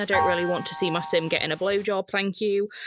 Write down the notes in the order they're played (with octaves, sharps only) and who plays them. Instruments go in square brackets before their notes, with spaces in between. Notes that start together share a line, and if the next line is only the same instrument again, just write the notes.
[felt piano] G5 A#5 C#6 G6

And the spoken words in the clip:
I don't really want to see my sim getting a blowjob, thank you.